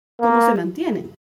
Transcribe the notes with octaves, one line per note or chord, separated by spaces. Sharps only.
A#3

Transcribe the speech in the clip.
¿cómo se mantienen?